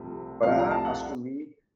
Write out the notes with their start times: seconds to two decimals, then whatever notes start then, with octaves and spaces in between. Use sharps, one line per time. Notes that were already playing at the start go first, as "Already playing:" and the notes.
Already playing: C2 C3 F3 A3
0.43 C2 C3 F3 A3 F5
0.59 A#5
0.71 A5
0.85 F#5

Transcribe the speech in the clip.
para assumir